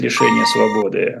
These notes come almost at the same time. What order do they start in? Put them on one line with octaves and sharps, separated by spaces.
D6 A#5 C7 A#6